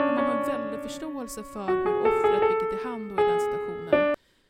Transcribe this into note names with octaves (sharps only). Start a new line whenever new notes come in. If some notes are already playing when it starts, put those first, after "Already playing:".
Already playing: C#4 D4
C#4
F#4
G#4
A4
G#4
A4
G#4
D4